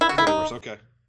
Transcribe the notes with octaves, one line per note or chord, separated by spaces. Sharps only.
E4
F#4
E4
D#4